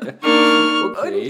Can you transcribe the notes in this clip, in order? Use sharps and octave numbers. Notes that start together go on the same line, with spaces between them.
A#3 D4 D#4 C#6 F6